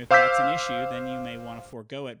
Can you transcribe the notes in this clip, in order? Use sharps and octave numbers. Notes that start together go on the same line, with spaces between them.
C5 F5 D6 E6 G6 B6